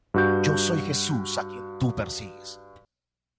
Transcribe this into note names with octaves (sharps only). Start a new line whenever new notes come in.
G2 F#4 G6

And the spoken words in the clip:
yo soy Jesús a quien tú persigues.